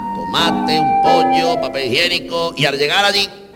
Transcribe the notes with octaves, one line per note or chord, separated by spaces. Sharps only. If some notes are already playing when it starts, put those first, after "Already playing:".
Already playing: G3 A#3 D4 A#5
G3 B3 D#4 G#4 A5
G5
A5
G5
C4 F4 A#4 C#5
F5
E5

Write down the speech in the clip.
Tomate, un pollo, papel higiénico y al llegar allí